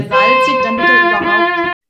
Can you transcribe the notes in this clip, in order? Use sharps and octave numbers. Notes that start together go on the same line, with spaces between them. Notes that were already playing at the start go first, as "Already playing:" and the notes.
C5
F4
F4